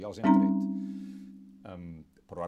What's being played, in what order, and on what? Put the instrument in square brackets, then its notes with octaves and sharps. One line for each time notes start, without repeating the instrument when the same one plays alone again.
[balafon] G3 C4 C#4 D#4 A#5